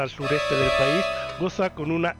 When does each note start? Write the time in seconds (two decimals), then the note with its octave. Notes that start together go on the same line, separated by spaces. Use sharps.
0.21 C#5 D5 E5 D#6